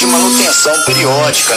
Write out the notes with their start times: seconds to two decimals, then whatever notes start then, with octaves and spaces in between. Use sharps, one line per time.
0.01 B3
0.47 F6
0.88 C3